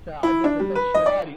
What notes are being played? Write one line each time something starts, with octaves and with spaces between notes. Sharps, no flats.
E4
D4
G3
B4
D#5
D5